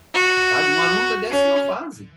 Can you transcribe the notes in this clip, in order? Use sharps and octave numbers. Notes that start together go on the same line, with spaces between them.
F#4
C#4